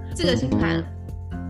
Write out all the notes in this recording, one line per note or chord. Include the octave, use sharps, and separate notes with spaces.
F3
A2
C3
G#2
E3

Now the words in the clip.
这个星盘